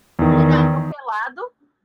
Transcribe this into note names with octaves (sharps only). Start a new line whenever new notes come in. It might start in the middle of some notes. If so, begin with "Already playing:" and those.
E2 D#3